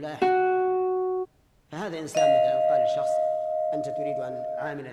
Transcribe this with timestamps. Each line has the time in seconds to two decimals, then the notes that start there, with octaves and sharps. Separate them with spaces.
0.22 F#4
2.15 D#5 F5